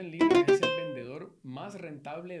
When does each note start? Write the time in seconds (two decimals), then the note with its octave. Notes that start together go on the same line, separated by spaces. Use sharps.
0.21 E4
0.31 F#4
0.35 F4
0.48 G4
0.63 C5